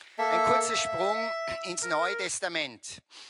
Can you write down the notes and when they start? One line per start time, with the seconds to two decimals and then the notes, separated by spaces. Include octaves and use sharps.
0.18 A#3 A4 E5
0.70 E5
1.82 A#4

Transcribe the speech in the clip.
Ein kurzer Sprung ins Neue Testament.